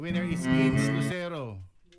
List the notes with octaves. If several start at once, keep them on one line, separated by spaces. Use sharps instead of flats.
A#2 F#3
F3
C3
D#3
A2 C#3